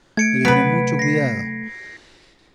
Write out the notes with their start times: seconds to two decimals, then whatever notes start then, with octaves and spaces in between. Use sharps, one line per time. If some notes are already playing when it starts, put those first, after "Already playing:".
0.17 A3 G#6 C#7 D7
0.45 C3 F#3 B3 B4 B6 D7
0.99 A#6 C7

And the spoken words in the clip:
Hay que tener mucho cuidado.